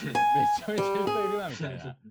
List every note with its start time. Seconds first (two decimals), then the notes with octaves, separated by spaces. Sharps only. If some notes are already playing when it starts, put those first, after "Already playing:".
0.15 G#5
0.78 G3
1.07 G#4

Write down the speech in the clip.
めちゃめちゃ人いるな、みたいな。